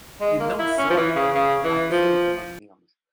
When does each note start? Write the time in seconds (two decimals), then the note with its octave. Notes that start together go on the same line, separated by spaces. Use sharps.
0.21 G#3
0.40 A#3
0.59 E4
0.78 C#4
0.90 F3
0.97 E3
1.16 C#3
1.35 C#3
1.64 E3
1.91 F3